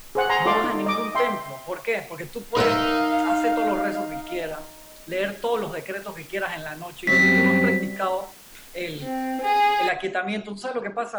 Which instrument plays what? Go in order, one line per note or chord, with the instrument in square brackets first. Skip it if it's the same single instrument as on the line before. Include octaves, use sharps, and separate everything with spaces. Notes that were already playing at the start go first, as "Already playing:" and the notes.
[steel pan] G#4 C5 F#5
G#5 A#5 C6
F4 A4 D5 C6 D6
D#4
D#5 D6
E5 G5 C6
[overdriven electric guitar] D#4 [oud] A#4 B4 E5 [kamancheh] F5
[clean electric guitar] F#2 F#3 G3 [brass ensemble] C4 [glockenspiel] B6
[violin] C4
G#4